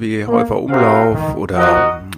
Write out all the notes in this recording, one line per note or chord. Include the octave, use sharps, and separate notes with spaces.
A#3
C3 C4 F#4 A#4 F5
D#3
F3 F#4 A#4 D#5 F#5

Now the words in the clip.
wie Häufer Umlauf oder ähm,